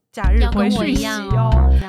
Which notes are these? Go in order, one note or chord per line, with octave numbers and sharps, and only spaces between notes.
A#1
G#3
F#3
C#4
B2
C2